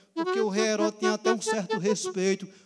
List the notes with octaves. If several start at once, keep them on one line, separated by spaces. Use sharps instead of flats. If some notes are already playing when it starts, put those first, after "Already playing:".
E4
F#4
G4
F#4
E4
F#4
F#4
A4
A4
B4
F#4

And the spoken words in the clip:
porque o rei Herodes tinha até um certo respeito